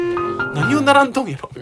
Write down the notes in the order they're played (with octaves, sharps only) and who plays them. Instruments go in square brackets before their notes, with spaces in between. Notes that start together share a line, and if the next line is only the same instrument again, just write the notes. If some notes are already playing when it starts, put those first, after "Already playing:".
Already playing: [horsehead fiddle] F4
[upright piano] D#6
F6
F6